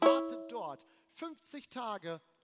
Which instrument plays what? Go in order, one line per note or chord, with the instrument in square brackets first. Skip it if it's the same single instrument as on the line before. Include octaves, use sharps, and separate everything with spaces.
[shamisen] E4 C#5